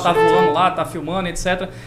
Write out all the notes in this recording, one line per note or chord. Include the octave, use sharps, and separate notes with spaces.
A4